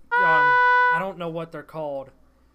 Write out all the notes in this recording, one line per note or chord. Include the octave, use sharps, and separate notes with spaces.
B4